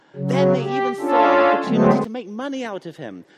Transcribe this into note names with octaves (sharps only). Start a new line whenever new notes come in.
C#3 F#3
G4
C#4 D4 F4 A4
D3 F#3 G#3 A3 B3 C4